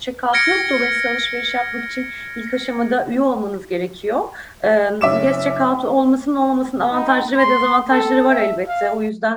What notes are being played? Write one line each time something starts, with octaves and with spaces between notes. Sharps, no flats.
F6 G#6 A#6 C#7 D7
F#1 C#4 E5 D6 E7
D#4
C6
A4
E5
F5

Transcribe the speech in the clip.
checkout yok. Dolayısıyla alışveriş yapmak için ilk aşamada üye olmanız gerekiyor. E, guest checkout olmasının olmamasının avantajları ve dezavantajları var elbette. O yüzden